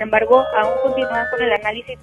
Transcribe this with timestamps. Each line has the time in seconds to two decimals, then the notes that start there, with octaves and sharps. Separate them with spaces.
0.16 C#5
0.33 D#5
0.53 B4
0.65 C5
0.77 G5
0.91 D#5
1.02 F#6
1.15 A6
1.32 A#4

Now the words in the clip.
embargo, aún continúan con el análisis